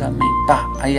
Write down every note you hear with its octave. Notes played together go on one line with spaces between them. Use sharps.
C6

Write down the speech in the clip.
amém. Pá, aí